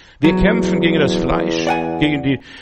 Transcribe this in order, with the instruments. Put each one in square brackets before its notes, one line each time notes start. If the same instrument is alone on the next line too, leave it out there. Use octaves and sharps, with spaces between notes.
[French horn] E2 [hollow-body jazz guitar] F#3
[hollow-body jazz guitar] D5 F#5 G#5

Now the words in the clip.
Wir kämpfen gegen das Fleisch, gegen die